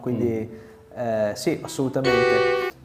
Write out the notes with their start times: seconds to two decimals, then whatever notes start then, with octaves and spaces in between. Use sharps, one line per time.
2.05 F#4 G4 B4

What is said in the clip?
quindi mm. eh, sì, assolutamente.